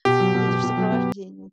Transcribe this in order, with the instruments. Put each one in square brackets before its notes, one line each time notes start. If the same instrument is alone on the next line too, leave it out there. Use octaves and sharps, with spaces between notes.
[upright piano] B2 [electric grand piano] G4
[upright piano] F#3
B2
B2
B2
F#3
B3